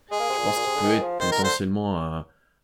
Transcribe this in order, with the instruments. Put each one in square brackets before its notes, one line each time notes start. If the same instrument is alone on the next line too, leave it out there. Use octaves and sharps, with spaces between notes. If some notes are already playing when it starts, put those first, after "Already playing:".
[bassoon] G#3 [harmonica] G#4
[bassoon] A#3
C3
A#2
G#2
A#2
C3
D3
D#3
F3
[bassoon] D#3 [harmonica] C5
[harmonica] A#4
[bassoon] D3
[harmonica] C5